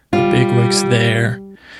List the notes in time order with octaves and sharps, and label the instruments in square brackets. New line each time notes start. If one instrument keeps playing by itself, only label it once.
[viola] G3 [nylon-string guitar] F4